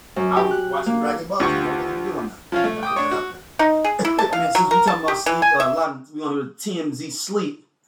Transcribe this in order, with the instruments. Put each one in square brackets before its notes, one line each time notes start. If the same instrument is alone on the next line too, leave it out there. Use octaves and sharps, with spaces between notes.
[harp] F#2
G4
F#6
A#3
[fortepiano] D2 C#6 [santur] F4 G4 F#5
[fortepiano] F3 C#4 F4
A3
G5 D6 D#6
D4 C#5
F#4
[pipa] D#4
G#4
E4
A5
F5
F#3
A#4
A5
G4
E3
G#5
E5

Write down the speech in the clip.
I was watching Dragon Ball Z. I wasn't even doing nothing. Yeah, I put that out there. Man, since we talking about sleep, uh, Laden, we on to TMZ sleep.